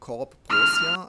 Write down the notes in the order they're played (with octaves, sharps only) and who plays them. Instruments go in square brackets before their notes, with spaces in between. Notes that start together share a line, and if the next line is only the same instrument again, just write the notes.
[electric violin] F6